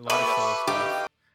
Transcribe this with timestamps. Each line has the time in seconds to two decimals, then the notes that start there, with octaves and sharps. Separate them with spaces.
0.10 G4 A4 B4 E5 C#6 D6
0.67 D#4 G4 F5 G5